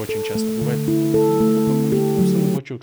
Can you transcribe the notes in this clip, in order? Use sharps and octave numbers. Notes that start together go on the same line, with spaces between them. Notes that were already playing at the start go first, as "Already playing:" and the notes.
A4
A3
D3
E4
A4
A3
D3
G4
F#3